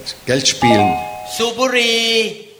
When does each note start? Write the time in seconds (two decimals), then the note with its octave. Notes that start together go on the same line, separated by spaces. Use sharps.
0.62 G#5
0.70 D#5
0.79 F#5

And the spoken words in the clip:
Geld spielen. สูบบุหรี่